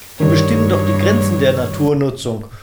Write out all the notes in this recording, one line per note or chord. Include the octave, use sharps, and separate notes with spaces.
G2 D#3 G3 C#5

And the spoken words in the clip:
die bestimmen doch die Grenzen der Naturnutzung